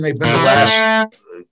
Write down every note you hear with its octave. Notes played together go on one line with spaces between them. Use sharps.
A#2
E3
G3
A2
A3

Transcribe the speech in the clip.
They've been the last